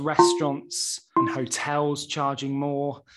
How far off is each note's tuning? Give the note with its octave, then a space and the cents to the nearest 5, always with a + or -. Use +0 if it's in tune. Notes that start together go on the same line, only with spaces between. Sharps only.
F4 +0 A#5 -30
E4 +5 C6 +15